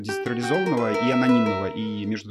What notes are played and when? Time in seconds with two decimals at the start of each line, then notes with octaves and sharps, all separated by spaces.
0.09 G4
0.26 F#4
0.43 F#4 G5
0.54 G4
0.66 A#4
0.77 B4 E5
0.94 A#4
1.12 A#4
1.29 B4
1.46 A#4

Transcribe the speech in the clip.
децентрализованного и анонимного, и между